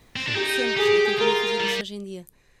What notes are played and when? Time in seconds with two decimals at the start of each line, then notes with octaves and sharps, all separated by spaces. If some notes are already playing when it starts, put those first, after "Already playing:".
0.16 C4
0.26 D4
0.34 D#4 G4
0.77 G4 G#4
1.19 F4 A#4
1.60 G3